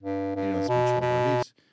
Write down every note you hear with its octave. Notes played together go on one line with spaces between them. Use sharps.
G2
G2
B2
B2